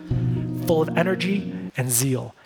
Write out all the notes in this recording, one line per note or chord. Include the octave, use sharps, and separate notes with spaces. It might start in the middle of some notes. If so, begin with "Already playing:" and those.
Already playing: F3 D#4
B2 F3
D#4
F3
A#3
F3
F#2